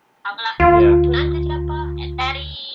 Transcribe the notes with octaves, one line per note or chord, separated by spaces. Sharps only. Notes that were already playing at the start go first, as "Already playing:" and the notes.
D2 F4